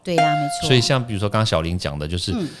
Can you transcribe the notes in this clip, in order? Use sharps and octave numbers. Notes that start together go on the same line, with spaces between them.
F5